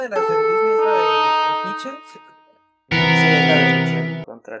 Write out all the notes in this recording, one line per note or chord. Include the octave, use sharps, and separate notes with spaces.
A4
D#4
C3 E3 B3 A#4